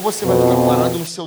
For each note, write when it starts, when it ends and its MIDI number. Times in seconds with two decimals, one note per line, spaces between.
0.24 0.94 41
0.24 0.94 47